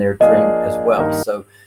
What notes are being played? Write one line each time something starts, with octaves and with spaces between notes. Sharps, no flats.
F3 A#3 D4 F4 G#4 D#5
G2 D#3 A#3 D#4 A#4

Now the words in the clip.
their dream as well. So,